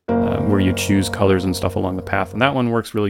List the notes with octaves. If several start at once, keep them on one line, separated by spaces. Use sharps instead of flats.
F#1 A#3